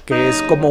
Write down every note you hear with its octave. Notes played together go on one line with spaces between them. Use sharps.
D#2 C#3 F#3 D#4